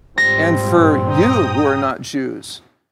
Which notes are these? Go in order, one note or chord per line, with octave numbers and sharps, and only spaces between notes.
G#2 F3 G3 C4 A#6
G2 A#2
G5 A#5 D#6